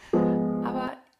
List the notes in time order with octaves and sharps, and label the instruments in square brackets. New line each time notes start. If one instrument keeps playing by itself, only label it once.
[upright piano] F3 G#3 B3